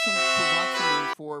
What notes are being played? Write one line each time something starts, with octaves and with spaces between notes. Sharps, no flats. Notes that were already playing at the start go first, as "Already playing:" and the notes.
Already playing: E5
C4 F#4
B3 E4 G4 B4